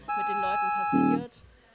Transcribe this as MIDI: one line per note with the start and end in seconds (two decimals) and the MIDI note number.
0.09 1.15 80
0.09 1.15 88
0.93 1.16 27